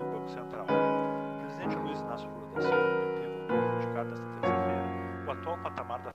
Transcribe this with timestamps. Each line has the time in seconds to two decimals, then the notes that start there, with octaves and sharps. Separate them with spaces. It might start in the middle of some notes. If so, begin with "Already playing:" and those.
Already playing: D#3 F#3 C#4 B4
0.68 D#3 G#3 C#4 B4
1.62 F2 D#3 G#3 D#4
2.55 D#3 F#3 C#4 A#4
2.64 B4
2.72 A#4
3.49 A#2 F3 A#3 B4
4.43 F#2 F3 A#3 C#5